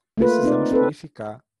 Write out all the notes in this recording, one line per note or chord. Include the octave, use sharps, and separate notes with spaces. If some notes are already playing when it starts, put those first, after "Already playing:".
A3 A#3 F4 B4
C4 D#4 D5
C4 A4 B4